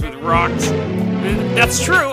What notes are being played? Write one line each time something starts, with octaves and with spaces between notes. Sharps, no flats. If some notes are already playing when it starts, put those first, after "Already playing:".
E2 C3 F3 A#3 A#4
F#2 D#3 G#3 C4 A4
A2 F#3 A3
C#3 F#3 A3 C4
B2 F#3 B3 B4
F2 C#3 F3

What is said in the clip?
with rocks. That's true.